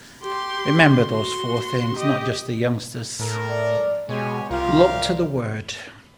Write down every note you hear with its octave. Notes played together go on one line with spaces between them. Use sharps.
G4 C6
F#4 C6
G4 D#5
A2 A4 A#4
D5
B2 G#3 G4 C#5 G#5
C2 F4 G4 A#4 F5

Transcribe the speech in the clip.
Remember those four things, not just the youngsters. Look to the Word